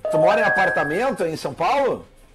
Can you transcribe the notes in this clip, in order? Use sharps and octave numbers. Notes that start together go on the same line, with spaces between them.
D#5
A5
F#5
G6
G#6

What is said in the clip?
Tu mora em apartamento em São Paulo?